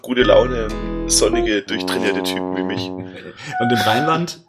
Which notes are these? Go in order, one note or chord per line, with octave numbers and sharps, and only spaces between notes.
E1 D#6 A6
E3 G#3
E1 F4
F#2
F#5